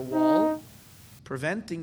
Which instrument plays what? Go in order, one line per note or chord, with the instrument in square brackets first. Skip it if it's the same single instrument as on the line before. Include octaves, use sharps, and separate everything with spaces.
[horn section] D#4